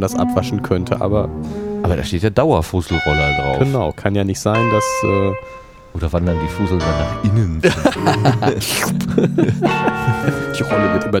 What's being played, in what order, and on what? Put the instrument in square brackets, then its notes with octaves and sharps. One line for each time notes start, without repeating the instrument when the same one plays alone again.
[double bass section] B3
C3
B2
D#2
G#3
[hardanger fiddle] F#5
[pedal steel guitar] C5
[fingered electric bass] F2 [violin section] A#4
[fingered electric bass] A1 [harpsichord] E3 D4 [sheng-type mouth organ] G4 D5 C#6
[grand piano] G#2 D3 F#3
[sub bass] A2
B2
[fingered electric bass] D3 F#3 A#3
[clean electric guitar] A2 F#4 A5 [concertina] A#4
[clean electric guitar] C#3 [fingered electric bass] D4
[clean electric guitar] C#2 A3 [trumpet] D#5